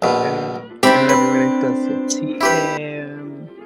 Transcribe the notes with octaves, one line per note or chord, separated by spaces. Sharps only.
A#1 B2
C4 D4 G4 E5 B5
B4
E4 G4 B4